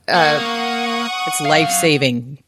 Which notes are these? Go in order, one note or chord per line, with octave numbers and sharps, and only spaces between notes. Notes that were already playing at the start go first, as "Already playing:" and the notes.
A#3 F#5 C#6 D#6
F#2 F5